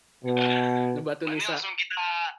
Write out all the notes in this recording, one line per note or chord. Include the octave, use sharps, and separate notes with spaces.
B2